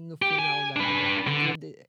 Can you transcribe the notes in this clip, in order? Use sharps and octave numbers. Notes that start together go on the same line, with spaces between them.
G4
G#5
D4 B4
D3